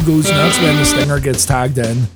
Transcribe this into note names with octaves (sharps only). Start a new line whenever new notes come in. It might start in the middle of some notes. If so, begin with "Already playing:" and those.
G3
B3
D4